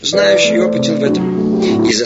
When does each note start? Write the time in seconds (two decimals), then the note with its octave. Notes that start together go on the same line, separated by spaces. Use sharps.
0.12 E3 B4 D5
0.44 A3
0.59 A4 C5
0.74 C3
1.06 F#3 D4 F#4
1.37 A3
1.52 G4
1.62 F#4
1.68 A2 E4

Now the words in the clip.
знающий и опытен в этом. Из-за